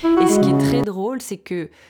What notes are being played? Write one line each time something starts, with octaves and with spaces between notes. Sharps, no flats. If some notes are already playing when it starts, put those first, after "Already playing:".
E4
F#4
G#3
C#3